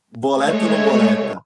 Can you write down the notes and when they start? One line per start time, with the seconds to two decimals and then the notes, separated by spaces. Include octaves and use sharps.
0.34 G#3 A3 C#5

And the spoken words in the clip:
Boleto ou não boleta?